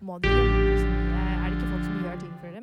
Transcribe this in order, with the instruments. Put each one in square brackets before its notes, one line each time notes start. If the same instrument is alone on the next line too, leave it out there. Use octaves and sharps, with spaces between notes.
[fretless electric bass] A1 [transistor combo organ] D3 F3 [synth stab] G4